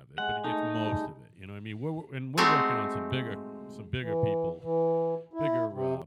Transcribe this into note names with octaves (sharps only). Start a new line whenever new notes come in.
G#3 G#4 F#5
A3 D#4 A4
G3 G#4
G#3 A3 C4 D#4 F#4 G4
E3
E3
E4
C3